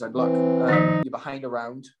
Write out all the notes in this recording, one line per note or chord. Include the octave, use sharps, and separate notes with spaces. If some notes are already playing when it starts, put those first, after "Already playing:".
E3 C4
D#3 F3 D#4